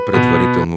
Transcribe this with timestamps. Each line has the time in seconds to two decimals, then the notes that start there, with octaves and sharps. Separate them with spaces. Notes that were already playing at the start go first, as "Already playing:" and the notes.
Already playing: B4
0.14 B2 B3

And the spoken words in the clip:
предварително